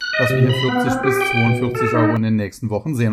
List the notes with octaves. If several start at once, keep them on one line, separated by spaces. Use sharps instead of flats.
F#6
D#5
C3
B5
B3
C4
G4
G5
B2
A4
D#4